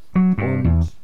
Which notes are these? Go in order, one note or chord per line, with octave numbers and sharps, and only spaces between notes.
F#3
G2
E2